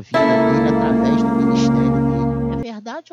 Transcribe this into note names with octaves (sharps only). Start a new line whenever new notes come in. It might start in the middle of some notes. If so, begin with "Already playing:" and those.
C#2 A#3 C#4 E4 A4